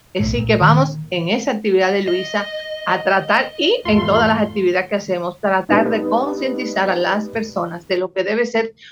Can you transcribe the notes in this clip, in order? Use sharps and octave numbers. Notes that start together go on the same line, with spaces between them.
B1 A2
A#2
D#3
D#5
G#1 E2 A3 F4 C6
G3 B3 D4 D#4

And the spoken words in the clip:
Es decir, que vamos en esa actividad de Luisa a tratar y en todas las actividades que hacemos, tratar de concientizar a las personas de lo que debe ser